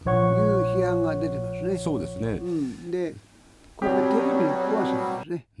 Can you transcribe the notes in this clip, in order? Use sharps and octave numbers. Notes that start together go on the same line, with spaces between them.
A#1 F3 C#5 F#5 C#6
B2 F#3 G3 C4 G4 C#5